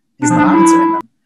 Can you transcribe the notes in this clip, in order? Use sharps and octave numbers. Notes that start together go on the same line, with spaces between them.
D4
F3
D4
F#3
E4